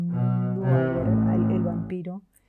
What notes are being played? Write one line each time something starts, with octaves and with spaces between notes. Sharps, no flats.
B2
C3
A1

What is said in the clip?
mundo a ver el vampiro